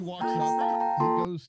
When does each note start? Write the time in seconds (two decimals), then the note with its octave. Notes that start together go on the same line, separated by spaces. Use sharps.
0.21 A#3 F4 A4 G5 A#5
0.41 G5 A#5
0.61 F5 A5
0.80 G5 A#5
1.00 A#3 F4 A4 A5 C6